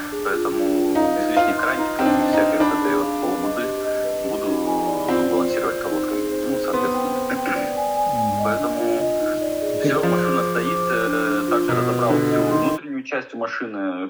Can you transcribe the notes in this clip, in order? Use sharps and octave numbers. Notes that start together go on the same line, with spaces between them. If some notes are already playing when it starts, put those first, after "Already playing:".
Already playing: D4
G#4
F4
F4
F4
D#4 F5
B4
F4 B4
C6
D#4 B4
C4 G5
D4
D#5
D#4
B4
D4 B5
G#4
F5
B4
D#5
G4
D#5
B4
G4
D#4
G#5
D5
C4 F4
F4
C5
C5
D#4
G#4
C5
C5
B3 C6
G5
C5
G5
D5
G#5
G#5
G#5
D#5
D4
F4
D#5
D#4
D5
G#4
G#4
F3 C5
D6
C5
D6
C5
D4
D4
F4
B2 B4
B4
D3 B4
D#5
D#3 C6